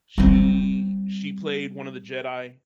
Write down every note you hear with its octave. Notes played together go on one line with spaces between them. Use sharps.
G3 C4